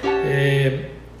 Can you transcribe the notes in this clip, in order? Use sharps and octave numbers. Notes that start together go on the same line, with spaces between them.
C#4 G4 C#5 E5 F#5 A5